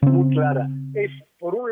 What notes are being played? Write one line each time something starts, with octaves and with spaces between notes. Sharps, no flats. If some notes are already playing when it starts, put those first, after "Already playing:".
C#3 C4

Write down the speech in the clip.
muy clara. Es, por un